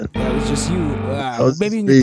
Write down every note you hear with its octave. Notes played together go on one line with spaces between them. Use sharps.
G1 G2 D3 A3 A#4